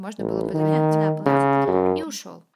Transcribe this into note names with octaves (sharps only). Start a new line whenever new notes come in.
A1
D#3
C#3
F#2